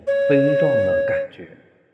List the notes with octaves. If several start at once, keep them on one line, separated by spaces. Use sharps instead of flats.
C#5